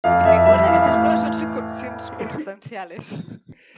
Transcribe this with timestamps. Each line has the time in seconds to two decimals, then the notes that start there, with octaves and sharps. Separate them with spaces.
0.04 F2 F5
0.25 F2 E5
0.46 G3 E5
0.66 E3 F5
0.86 A2 F5